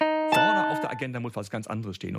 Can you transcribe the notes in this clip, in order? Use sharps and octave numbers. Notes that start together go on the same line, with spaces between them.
D#4
A5 F#6